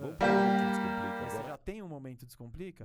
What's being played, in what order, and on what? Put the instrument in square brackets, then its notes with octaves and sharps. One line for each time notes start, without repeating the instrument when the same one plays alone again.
[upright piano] G3 A#3 G4